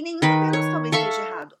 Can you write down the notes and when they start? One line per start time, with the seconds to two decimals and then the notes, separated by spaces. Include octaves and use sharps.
0.22 D#3 B4 B5
0.53 C#5
0.92 A4 E5 F5 C#6